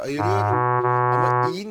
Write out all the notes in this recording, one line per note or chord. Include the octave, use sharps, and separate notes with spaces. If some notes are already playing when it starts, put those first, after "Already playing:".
G#2
B2
B2